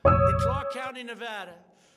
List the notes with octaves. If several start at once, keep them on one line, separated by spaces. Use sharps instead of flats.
F1 A#1 C#5 D#6 E6